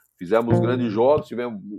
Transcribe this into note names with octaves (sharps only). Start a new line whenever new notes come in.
A#2 F3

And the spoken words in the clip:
Fizemos grandes jogos, tivemos